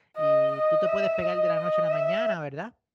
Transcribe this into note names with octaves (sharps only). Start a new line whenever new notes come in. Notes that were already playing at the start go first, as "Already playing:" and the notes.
D#5
D#5
E5
D#5
D#5
E5